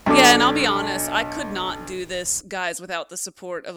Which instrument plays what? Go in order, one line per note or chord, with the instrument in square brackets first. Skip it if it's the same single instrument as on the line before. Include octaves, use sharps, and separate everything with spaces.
[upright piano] B1 D4 A4 D6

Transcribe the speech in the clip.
Yeah, and I'll be honest, I could not do this, guys, without the support of